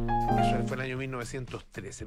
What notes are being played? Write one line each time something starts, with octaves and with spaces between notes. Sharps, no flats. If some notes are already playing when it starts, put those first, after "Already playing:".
Already playing: A#2
G#5
A#2 G#3 G5
F5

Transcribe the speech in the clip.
Eso fue el año 1913.